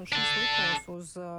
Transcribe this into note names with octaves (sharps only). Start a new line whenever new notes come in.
D4 A4